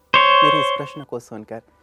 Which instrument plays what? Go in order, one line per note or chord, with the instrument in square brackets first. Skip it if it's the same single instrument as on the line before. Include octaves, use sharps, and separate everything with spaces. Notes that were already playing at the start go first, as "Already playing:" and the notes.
[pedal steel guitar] C5 C#5